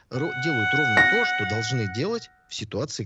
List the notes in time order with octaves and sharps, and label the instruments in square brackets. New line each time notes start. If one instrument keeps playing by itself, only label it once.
[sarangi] F#5
[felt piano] A#6